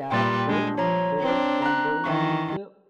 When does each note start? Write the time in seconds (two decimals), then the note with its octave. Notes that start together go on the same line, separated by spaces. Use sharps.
0.10 A#2 G3 B4 G5 C6 A6
0.48 G#3 D4
0.78 F3 C#5 A#5
1.20 C4 D4
1.62 A#5 F#6
2.04 D#3 E3 C#6